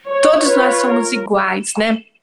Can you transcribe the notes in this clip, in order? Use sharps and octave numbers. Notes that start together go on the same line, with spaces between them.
C#5
F4 B4 C#5
A#4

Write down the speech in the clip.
Todos nós somos iguais, né?